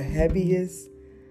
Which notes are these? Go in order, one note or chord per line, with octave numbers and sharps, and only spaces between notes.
G3
F#3
E3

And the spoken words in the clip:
heaviest